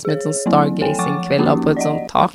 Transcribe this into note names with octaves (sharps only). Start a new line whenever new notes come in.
G#4 C#5
F#3 A#3 C4 E4
A4 C#5 G5 G#5
F3 F#5 C#6 D6 A6
F3 A#3 C#4 D#4 F#4 G4
D5 D#5 F#5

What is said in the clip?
som het sånn stargazing-kvelder på et sånt tak.